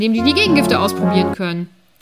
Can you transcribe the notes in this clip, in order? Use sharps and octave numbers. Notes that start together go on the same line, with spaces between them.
F2 F4
D3 F#3 A3 C#4
F#2 F#4
F3 G#3 C#4